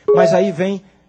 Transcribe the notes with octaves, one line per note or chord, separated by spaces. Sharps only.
G#4
C#5
E5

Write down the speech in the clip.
Mas aí vem